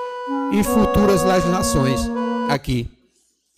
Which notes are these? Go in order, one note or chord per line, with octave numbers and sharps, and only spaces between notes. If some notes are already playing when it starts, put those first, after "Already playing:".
Already playing: B4
C#4
B3 C#5
A#3
B4